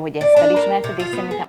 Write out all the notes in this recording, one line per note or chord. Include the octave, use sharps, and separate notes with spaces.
D5
D4
A#3
C3
F4
B3
G#4